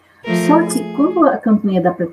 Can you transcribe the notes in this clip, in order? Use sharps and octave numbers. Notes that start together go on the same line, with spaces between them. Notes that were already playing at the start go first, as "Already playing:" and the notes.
F3 A3 A#4
G#4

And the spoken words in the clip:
Só que quando a campanha da,